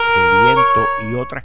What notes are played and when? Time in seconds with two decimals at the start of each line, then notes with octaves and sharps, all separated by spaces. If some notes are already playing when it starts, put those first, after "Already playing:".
Already playing: A#4
0.57 C#5